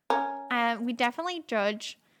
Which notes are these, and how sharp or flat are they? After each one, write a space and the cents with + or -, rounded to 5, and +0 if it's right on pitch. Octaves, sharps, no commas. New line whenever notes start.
C#4 +0 A#4 +0